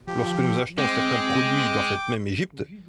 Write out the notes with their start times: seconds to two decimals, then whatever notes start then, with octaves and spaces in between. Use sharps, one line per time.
0.07 F3 G4
0.78 G#3 C4 G5 D6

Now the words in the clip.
lorsque nous achetons certains produits dans cette même Égypte,